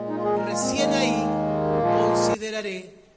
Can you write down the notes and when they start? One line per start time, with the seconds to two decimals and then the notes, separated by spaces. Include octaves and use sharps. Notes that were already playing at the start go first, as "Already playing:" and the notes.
Already playing: A#2 G#3
0.08 D#4
0.15 F4
0.23 G#4
0.36 A#4
0.49 F4
0.62 C4
0.75 D#2 D#3 G#3 A#3
1.79 A#2 F3 G#3